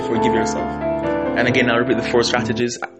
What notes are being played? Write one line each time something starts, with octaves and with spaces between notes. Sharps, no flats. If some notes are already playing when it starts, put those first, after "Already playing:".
Already playing: D2 C3 E3 E4 F4 G#4 A4 A5
D2 A4 A5
F4 F5
D2 F4 F5
E4 E5
E3 D4 D5
C4 C5
C3 A4
D2
A2